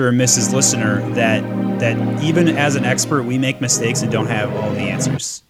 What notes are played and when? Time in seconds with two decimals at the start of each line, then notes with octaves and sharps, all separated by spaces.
0.14 A#2 G3 C4 D#4 G5
1.00 G#5
1.28 G5
1.57 G5
1.86 F#5
2.15 F#5
2.43 F#5
2.72 E5
3.00 F5
3.29 D#5
3.58 F2 C3 D#3 G#3 B3 D#5
4.45 E5